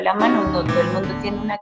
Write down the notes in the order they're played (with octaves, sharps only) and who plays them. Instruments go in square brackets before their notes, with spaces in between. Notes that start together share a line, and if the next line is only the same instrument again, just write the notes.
[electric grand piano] C#4 F#4 G4 [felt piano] D#4
[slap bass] D2
[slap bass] A1 A2 G#3 [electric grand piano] E3 C4 [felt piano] D6
[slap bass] D1 E2 A2 [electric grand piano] D3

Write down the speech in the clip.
la mano, no todo el mundo tiene una